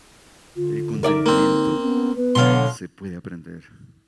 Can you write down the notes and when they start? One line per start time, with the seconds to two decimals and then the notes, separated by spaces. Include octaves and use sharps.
0.56 D3 F4
1.03 D#4 A#4 D5 E5
1.26 A#3 C4
1.80 B3 C#4
2.16 B3 B4
2.35 B2 D3 F#3 F5 C6